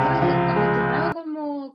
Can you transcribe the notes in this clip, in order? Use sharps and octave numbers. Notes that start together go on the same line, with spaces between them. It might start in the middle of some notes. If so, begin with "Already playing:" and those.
Already playing: C#2 C3 G#3
F3
G#3